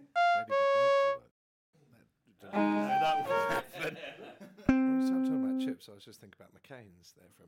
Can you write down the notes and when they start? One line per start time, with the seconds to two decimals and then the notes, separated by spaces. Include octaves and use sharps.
0.16 F5
0.52 C#5
2.53 G#3 D#4
2.89 G5
3.28 A#4 C#5
4.69 C4